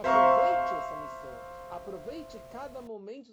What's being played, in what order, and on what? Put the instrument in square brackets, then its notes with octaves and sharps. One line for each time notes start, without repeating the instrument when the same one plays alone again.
[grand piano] C5 E5 F5 A#5 C6 C#6